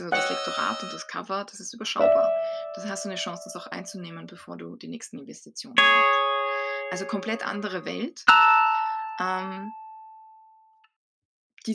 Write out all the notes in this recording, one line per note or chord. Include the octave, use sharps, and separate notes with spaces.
C#5 D#5 F#5 G5 E6 F#6
D5 E5
G#4 C#5
A5 A#5 E6 F#6